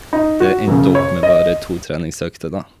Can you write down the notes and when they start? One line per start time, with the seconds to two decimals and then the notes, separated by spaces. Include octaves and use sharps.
0.13 D#4
0.40 F#4
0.67 F#2 C#3
0.95 C#5
1.23 D#5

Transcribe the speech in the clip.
det endte opp med bare to treningsøkter, da.